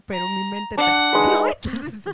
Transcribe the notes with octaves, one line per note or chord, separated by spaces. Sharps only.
A#5
D4 F#5
G#3 D#4 B4